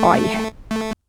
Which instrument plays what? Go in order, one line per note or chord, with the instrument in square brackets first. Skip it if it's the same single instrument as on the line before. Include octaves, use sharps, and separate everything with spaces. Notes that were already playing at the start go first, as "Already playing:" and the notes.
Already playing: [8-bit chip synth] A3
A3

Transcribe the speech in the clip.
aihe?